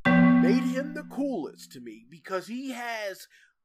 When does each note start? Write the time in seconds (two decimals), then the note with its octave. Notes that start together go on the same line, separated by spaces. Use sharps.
0.05 F3 B3 C#6